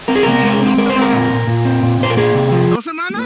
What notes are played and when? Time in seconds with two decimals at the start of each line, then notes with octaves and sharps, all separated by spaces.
0.08 C4 A#4
0.15 G#4
0.23 C3 A#4
0.43 G#3
0.61 C4
0.78 G#3 A#4
0.89 C5
0.95 C4
1.02 A#4
1.13 A#2
1.30 A#2
1.47 A#2
1.65 C4
1.83 A#2
2.00 A#2 C5
2.10 A#4
2.17 A#3 G#4
2.34 C3
2.52 F3